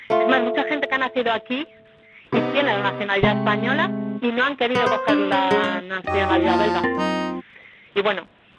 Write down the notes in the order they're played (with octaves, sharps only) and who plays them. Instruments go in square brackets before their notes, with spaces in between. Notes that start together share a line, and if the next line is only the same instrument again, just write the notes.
[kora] A3 F4
[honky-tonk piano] C3 B3 D#4
[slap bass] C3 G#3 [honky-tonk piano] A3
[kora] B3
C5
D4
C#4
G#3
F5
[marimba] F2 [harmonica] F#3 G4 [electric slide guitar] D#5
[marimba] E4
[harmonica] F3 A5 [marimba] A#3
[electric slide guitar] C4 F4 [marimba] A#4 A6 A#6
[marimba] F#3 [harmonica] D#4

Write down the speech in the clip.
Es más, mucha gente que ha nacido aquí y tiene la nacionalidad española y no han querido coger la nacionalidad belga. Y bueno,